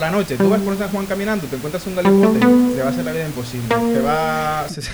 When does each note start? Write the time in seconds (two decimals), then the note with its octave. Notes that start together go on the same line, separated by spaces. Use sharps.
0.40 G3
2.05 G3
2.23 A3
2.42 B3
3.71 A#3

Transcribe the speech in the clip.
la noche, tú vas por San Juan caminando, te encuentras un galipote, te va a hacer la vida imposible. Te va. Sí,